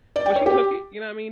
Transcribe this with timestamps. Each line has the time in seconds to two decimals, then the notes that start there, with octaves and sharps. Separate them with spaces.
0.16 D5
0.26 G5
0.36 C#5
0.46 G4